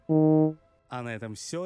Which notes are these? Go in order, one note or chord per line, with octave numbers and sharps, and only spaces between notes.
D#3